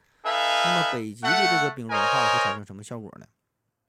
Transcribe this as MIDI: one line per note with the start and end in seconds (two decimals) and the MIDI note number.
0.25 0.93 63
0.25 0.93 69
0.25 0.93 71
0.25 0.93 76
0.25 0.93 77
0.25 0.93 80
1.23 1.67 57
1.23 1.67 78
1.90 2.51 70
1.90 2.51 72
1.90 2.51 73
1.90 2.51 75
1.90 2.51 80
1.90 2.51 82